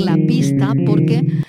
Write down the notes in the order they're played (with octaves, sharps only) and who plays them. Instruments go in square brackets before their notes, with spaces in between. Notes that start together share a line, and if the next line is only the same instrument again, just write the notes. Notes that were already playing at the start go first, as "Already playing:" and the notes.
Already playing: [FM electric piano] F3 G3
D#3
C#3
C3
F3
D#3